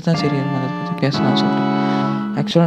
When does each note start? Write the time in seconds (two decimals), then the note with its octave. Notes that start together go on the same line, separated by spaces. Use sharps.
0.14 F3 D4 G#4 F5
1.14 C#3 G#3 E4 F#4 A4